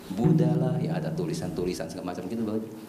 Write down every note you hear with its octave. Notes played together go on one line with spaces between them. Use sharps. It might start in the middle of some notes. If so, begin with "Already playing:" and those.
D#3 F3